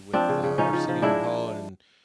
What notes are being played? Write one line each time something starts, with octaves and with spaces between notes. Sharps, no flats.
F3 C4 D4
C#3
C#3
F3 C#4 D#4
F3
F3
G#3 D4 E4